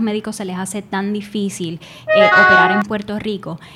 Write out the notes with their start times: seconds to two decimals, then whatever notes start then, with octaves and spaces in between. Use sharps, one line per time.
2.09 D#5
2.20 G#4
2.32 F#4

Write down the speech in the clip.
médicos se les hace tan difícil eh, operar en Puerto Rico.